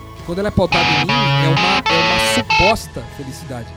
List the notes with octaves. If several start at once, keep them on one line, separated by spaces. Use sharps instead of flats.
C#3 B3
C#3
C4 G#4
A4 C#5
G#4 A4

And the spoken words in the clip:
Quando ela é pautada em mim, é uma, é uma suposta felicidade.